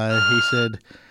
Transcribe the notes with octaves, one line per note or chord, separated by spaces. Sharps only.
F6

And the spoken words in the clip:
he said.